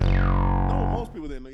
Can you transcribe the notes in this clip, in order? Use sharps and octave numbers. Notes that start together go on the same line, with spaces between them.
F#1